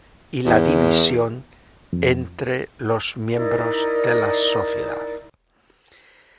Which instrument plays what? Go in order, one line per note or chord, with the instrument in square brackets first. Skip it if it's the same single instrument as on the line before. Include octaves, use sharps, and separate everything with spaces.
[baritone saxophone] E2
[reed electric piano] F2
[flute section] D#4 E4 A#4 D5